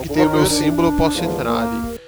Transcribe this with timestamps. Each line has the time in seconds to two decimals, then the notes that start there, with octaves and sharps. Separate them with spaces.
0.16 D#3 C#4 A#4
0.49 D4
1.14 E2 G#2 F3 A#3
1.47 A#3